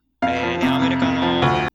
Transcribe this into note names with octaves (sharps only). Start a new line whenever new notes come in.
F2 F5
F3
C3
F2
F2
F3
D2